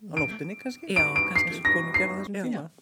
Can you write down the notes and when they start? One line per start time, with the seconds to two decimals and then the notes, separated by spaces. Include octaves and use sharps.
0.17 D7
0.96 D7
1.16 D7
1.36 C7
1.65 A#6
1.94 C7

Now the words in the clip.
Á nóttunni kannski? Já, kannski. eins og konur gerða þessum já, tíma?